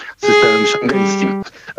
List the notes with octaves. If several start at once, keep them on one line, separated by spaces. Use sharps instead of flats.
G#4
G3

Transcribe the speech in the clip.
systemem szangeńskim.